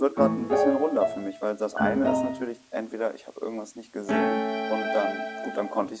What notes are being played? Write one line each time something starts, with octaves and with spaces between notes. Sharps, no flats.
A2 E3 C#6
G#4 C#5 D5 G5
E5
C#2 F#6
C3 D#5 E5 A#5
A3 C#4 E5 G5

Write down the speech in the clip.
wird gerade ein bisschen runder für mich, weil das eine ist natürlich entweder ich habe irgendwas nicht gesehen und dann gut, dann konnte ich